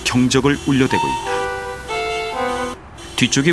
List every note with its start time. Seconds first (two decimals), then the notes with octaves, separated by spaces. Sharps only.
0.89 A5 A#5
1.23 G4 B4
1.88 A4 F5
2.34 B3 C4